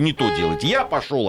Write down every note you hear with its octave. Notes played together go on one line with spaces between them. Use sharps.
G#4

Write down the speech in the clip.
не то делаете, я пошел